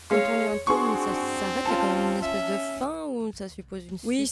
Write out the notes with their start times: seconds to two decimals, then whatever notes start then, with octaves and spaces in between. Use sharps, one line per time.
0.11 G#3 C#5 F5
0.67 C4 D4 F#4 G#4 C6 C#6
1.65 C#4 F4 A5
2.23 C#4 E5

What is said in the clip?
Quand on lit un tome, ça s'arrête Il y a quand même une espèce de fin ou ça suppose une Oui, suite?